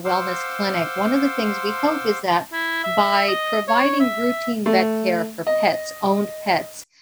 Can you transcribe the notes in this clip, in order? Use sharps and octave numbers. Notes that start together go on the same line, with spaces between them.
C5 F5 F#5 C6 D6 E6
E4
E5
D#5
C#5
E5
A3
D#5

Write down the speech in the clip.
wellness clinic, one of the things we hope is that by providing routine vet care for pets, owned pets,